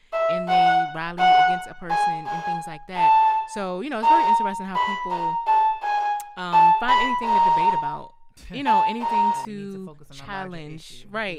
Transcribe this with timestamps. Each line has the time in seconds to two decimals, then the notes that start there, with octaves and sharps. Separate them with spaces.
0.13 E5
0.48 F#5
1.19 F#5
1.90 G#5
2.26 G#5
2.97 A5
4.04 A#5
4.75 B5
5.11 A#5
5.47 A5
5.82 G#5
6.53 A5
6.89 B5
7.24 A#5
8.66 A5
9.02 A#5